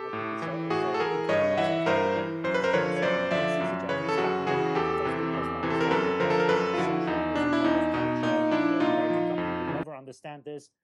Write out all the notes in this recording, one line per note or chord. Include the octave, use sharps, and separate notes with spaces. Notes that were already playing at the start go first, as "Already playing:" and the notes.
Already playing: G4 A4
A2
E3
A2 F#4 G#4
A4
E3 G#4 A#4
G2 C#5 D#5
E3 E5 F#5
G2 A#4 C5
E3
F#2 C5
B4
A#4 C5
D3 F3 B4 C#5
C#5
F#2 C5 D5
D3 F3 D5 E5
F#2
C#3 E3 B4 C#5
A4
F#2 F#4 G#4
C#3 E3 F#4 G#4
E2 G4 A4
C3 E3
E2
C3 E3
A4
A#4
F#2 A4 B4
D3 F3 A#4 C5
A4
A#4
F#2 A4 B4
F4
D3 F3 E4 F#4
E2 D#4
B2 D4
E4
E2 D#4
B2 D#4
A#2 D#4
F3 D4 E4
A#2 D#4 F4
F3
F2
C#3 E3